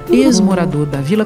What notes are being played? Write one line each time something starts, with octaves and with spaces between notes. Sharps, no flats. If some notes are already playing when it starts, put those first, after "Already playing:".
F4
G#4
D#4
F#3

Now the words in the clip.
ex-morador da Vila